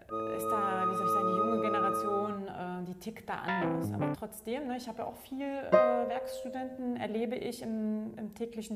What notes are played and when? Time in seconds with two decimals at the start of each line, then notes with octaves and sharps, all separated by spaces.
0.10 A2 D#6
3.48 F5 A#5 B5 A6
3.62 E3 C4 E4
3.84 G#2
3.99 D3 C4 D4
5.72 C5 D#5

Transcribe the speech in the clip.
ist da, wie soll ich sagen, die junge Generation, äh, die tickt da anders. Aber trotzdem, ne, ich habe ja auch viel äh, Werkstudenten, erlebe ich im, im täglichen